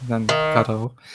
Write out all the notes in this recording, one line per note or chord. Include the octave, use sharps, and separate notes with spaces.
D#3